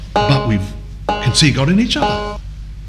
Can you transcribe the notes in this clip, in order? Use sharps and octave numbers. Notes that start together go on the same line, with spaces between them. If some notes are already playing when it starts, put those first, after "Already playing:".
G#3
G#3
G#3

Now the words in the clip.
but we can see God in each other.